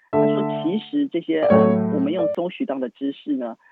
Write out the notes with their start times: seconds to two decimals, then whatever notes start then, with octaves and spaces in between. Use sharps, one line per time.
0.13 D3 A3 E5
1.43 D5
1.50 A2 F#3 A3 C#5
2.19 D5